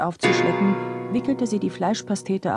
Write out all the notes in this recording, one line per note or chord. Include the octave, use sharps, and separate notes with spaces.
B2 D#3 F#3 A#3 F4 G#4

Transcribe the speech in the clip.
aufzuschlecken, wickelte sie die Fleischpastete